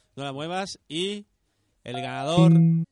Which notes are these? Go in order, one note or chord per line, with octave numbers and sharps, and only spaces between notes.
F5
E3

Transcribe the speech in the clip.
no la muevas, y el ganador